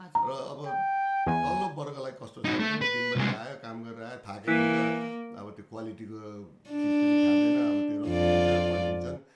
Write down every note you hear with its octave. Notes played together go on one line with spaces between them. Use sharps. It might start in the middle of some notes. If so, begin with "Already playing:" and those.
A#5
G5
E2 G#5
D#4 F#4
A3
B4
C2 G#3
E3 A#3
D4
F2 F4 D5